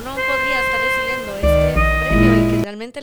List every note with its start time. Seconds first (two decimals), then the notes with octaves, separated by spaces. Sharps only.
0.16 C5
1.43 C#2 D#3 D5
1.76 A#1 D#5
2.10 G#1 A#2 G#3 E4